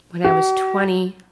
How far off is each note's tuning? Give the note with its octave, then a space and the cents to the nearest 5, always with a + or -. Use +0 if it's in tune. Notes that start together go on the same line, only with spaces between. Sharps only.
F#4 +45